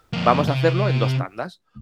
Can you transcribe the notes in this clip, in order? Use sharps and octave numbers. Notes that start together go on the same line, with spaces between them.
F2 A#3
C3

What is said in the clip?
Vamos a hacerlo en dos tandas.